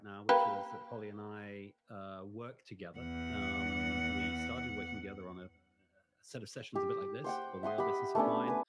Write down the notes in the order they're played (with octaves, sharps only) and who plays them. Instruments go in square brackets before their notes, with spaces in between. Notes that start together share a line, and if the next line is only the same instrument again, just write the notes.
[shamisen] A#3 G4 B4
[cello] E2 F#5
[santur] G4
C5 F#5 G5
E5 F#5 C6 D#6
G4 F#5 B5
A3 B3 C#4 D4
B4 G#5